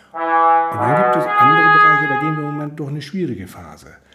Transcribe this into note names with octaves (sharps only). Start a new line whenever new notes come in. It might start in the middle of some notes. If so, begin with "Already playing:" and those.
E3
B2
G#4